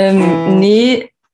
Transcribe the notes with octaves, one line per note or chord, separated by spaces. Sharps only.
E3